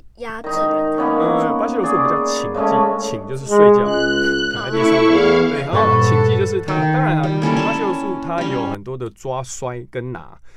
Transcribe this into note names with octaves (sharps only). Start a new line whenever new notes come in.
D#3 D#4
A#3 B3 C#4
G#4 D5
C#3 G#3 A3 C#4
G#3
C#2 F#6
A3 E4 C#6
E2 F5
G2 A#2 A4 B4 C5 D5 F#5 C#6
D#3
G3
A#3 C#4 E4 A4
C#4 A5
G3 C#4